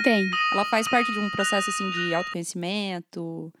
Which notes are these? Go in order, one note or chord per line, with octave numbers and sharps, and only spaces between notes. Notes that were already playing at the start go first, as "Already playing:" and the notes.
Already playing: F6 A#6 D#7
D#6 A#6 D#7 F#7
D#6 A#6 D#7 F#7
F#6 A#6 F7
F#6 A#6 F7